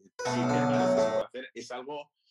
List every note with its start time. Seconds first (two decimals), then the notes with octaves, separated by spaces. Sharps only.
0.19 B4
0.25 B2 A3 A4
0.43 B1
0.49 D3 D4
0.61 B1
0.74 A3
0.79 F#3
0.97 A2 A3